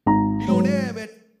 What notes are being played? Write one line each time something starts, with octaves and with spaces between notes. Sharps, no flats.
G#1 A#5
G#2 F#3